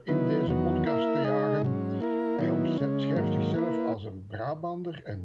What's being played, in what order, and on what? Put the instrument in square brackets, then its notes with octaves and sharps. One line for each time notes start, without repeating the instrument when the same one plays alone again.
[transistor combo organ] D#3 F#3 B3 E4 B4
E2 D#3 F#3 B3 F#4
A#3 E4 A#4 E5
G#3 D#4 G#4 D#5
G#2 F#3 C#4
A#3 E4 A#4
D#3 F#3 B3 E4
C#3 G#3 C#4
G#2 D#3 F#3 A#3
A#3 E4 B4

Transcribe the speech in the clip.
in deze podcast te jagen. Hij omschrijft zichzelf als een Brabander en